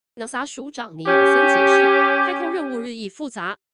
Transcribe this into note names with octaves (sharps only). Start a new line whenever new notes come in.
C#4 G4